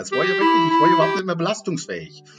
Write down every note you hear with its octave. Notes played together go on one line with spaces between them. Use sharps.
G4
E4
E4
G4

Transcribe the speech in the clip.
Es war ja wirklich, ich war ja überhaupt nicht mehr belastungsfähig.